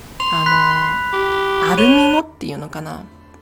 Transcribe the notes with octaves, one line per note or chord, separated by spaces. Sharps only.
C6 F7
B5 F#6 B6
G4
C#5 D#7 F7 G7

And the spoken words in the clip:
あのアルミのっていうのかな